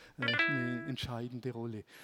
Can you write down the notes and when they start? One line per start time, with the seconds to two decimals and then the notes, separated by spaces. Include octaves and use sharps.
0.22 C#4
0.28 D5
0.34 D4
0.39 E4